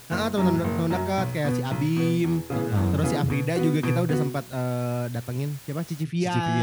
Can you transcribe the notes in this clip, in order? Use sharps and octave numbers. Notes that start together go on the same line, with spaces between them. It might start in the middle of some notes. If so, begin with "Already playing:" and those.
F#1
F#2 F#3
F#1
F#2 F#3
B1
B2 B3
B1
B2 B3
E2
C#3 E3 B3 G#4
E2
C#3 E3 B3 G#4
B2
B3 F#4
B2
B3 F#4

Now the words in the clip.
Heeh, teman-teman teman dekat kayak si Abim, Heeh. terus si Afrida juga kita udah sempat eh, datengin siapa Cici Via,